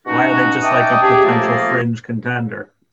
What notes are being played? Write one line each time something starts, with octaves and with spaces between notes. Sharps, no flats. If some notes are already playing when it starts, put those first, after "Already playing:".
G2 B2 C#4 D#4 F#4
D#5 E5 G5 A5 D6 D#6
C#3 G4 G#4
F3 A3 A#3 A4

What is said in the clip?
Why are they just like a potential fringe contender?